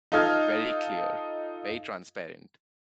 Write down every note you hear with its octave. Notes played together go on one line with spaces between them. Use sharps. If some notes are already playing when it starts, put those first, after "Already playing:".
D#4 F4 A4 D#5 F6 G#6